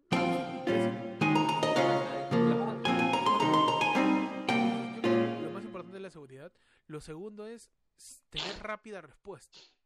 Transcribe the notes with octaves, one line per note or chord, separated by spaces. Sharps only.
F3 C4 F4 G5
A#2 G3 C#4 F4
D#3 G#3 D#4 G#5
A#5
A#5
D#5
C#3 G#3 C#4 F4 F5
C#3 F3 A#3
A#2 F3 C4 F4 G#5
G#5
A#5
C6
C3 D#3 G#3 D#4 A#5
C6
A#5
G#5
G3 C4 D#4
C3 G3 A#3 G5
A#2 G#3 C#4 F4